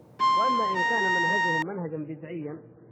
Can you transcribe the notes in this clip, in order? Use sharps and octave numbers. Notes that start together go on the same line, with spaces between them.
C6
A#5